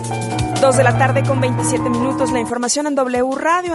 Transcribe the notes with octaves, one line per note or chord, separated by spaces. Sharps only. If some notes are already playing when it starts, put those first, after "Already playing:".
Already playing: A#2 A5
G5
B1 F#5
F5
A#2 E5
G5
B1
A#5
D#2 A#5
C6
D#2 B5
A#5